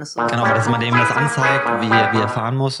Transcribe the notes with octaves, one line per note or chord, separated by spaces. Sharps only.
A#2
G3 C#4
A#3
E4 G#4 B4
A#3
C#4 G#4 B4
A#2
G3 B3 G4
B2